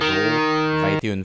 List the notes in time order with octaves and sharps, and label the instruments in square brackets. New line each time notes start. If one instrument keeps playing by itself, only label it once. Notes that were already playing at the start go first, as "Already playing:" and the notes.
[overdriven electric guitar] D#3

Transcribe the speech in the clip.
jours, 21